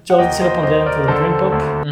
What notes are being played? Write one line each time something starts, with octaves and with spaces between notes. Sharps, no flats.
F#5
D#2 D#5 G5
C5 D#5
D#2 C5 D#5
A#4 D5
D3 A4 C5
D2